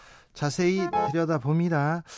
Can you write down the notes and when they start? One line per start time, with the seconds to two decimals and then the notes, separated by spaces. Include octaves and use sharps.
0.77 F4
0.93 F3 G#3 A4 G#5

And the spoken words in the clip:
자세히 들여다봅니다.